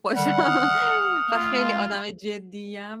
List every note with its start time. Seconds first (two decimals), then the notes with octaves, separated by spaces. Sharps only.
0.15 D3 D#3 G3 F#5
0.45 D#6 F6
1.35 F4